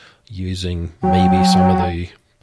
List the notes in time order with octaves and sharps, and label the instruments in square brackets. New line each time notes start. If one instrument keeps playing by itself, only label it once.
[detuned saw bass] F#3 [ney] G5